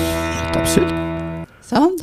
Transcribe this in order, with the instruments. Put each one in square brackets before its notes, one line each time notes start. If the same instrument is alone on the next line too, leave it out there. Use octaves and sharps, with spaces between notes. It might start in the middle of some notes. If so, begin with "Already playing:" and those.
Already playing: [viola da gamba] E2 E3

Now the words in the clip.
helt absurd. Sant?